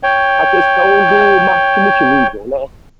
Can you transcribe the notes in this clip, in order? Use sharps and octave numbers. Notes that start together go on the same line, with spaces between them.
C#5 G5